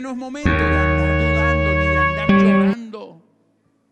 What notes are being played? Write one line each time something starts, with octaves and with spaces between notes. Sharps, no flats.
D#2 C#5
G3